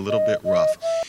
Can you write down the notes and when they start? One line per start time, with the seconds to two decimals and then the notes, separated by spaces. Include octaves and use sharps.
0.09 D#5
0.45 D#5
0.82 E5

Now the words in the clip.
little bit rough.